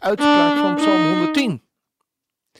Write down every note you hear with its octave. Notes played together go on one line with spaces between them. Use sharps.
D4
D#4